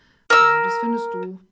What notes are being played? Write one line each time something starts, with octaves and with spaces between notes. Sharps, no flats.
A#4 E6